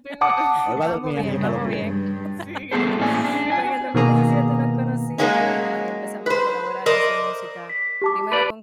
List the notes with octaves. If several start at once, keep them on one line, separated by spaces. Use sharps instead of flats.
F#5 A5 D6 D#6 C#7
G2 C#3
G2
G3 B3 G#4 A4 C5
A2 A#3 C#4 D5 G#5
D4
G#5
B2 D#3 A#3 G#4 A#5
F#3 G#3 A#3 C#4 D#4
B4 C5
A#4 C5 D5 D#5
B6
G4 A5 D6
B4 D5